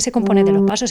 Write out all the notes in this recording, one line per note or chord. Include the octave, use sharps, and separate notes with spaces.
G3